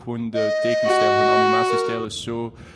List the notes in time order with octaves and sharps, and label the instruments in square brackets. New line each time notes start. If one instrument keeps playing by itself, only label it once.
[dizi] D#5
[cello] F#4
[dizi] A#4